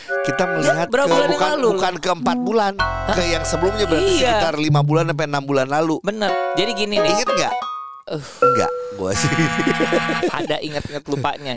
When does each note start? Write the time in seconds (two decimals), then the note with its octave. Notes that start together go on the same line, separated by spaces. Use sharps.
0.09 G4 C#5 F5 F#6
1.11 D4 F#4 B4
2.20 B3
2.79 F1 C4 C5 E5 F#5 A#5 C#6 F#6
4.69 D3
6.28 F#4 B4 C#5 F5
6.96 D#4 G#4 G#5 D#6
7.26 C5 C#5 D#6
7.47 B4 F#5
7.62 C#6 D#6
8.42 B4
9.13 E3 A#3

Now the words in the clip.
Kita melihat berapa ke bukan lalu? bukan ke empat bulan, ke yang sebelumnya berarti Iya. sekitar lima bulan sampai enam bulan lalu. Bener. Jadi gini nih, Ingat nggak? Uh. Enggak, gua sih. ada ingat-ingat lupanya.